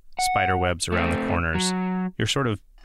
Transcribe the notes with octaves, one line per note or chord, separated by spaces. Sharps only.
F#5
A3 C4
F#3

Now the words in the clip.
spider webs around the corners. Your sort of